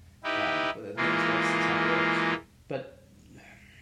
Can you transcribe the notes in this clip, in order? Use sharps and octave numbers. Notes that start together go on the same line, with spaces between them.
D#4 E4 G4 B4
E3 G#3 A#3 F4